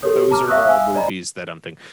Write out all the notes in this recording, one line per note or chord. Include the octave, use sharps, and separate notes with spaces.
G4 A4 A#4 C#5 D#6
A5 A#5 D6 F6
E5 F5 C#6 D#6 E6 F#6
F5 G#5 E6
C5 D5 D#5 A#5 B5